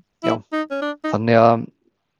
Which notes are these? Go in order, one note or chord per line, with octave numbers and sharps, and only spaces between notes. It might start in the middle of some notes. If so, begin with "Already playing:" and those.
E4
D#4
C#4
D4
D#4